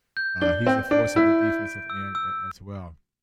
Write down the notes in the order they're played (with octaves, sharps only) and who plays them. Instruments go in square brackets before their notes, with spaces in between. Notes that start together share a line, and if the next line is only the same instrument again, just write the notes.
[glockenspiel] G6
[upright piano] D4 [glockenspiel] G7
[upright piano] C4 [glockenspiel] G6
[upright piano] D4 [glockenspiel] D7
[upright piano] E4 [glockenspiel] G6
[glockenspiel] G6
D7
E6
E6